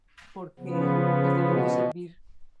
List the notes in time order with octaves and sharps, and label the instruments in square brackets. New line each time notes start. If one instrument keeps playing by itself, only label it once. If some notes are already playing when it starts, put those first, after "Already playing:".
[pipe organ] C#3 F3 B3
[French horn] F4
B2